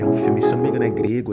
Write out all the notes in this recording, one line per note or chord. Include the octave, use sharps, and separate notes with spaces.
B2 G#3 C#4 E4 G#4
G#4
F#4
G#4
A4